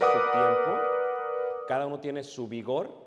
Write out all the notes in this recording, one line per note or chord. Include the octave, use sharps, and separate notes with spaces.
A#4 B4 D5 F#5 D6 D#6